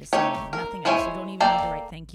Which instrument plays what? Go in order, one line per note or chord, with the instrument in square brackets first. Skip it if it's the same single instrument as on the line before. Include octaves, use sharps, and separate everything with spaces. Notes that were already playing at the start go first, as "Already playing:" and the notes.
[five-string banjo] A3 D#4 G4 C#5
A#4
G#3 E4 C5 C#5 G#5
A#3 A4 D5 G5